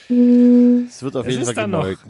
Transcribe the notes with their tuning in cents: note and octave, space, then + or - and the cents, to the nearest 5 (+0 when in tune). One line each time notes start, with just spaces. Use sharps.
B3 -20